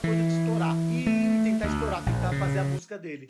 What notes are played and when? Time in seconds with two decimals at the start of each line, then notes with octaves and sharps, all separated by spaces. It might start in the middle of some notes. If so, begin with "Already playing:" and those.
0.04 E3
1.06 A3
1.63 D2
2.06 A#1
2.31 C#3